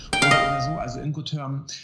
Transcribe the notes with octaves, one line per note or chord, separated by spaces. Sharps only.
G5
F5
D#5